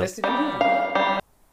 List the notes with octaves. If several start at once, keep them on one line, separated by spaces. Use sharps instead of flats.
G3
F5
G3